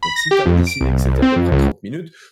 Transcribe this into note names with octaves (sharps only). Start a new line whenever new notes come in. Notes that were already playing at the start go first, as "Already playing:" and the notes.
B5
A#6
G4
F2
D7
C2
C2
C4
F2
C#2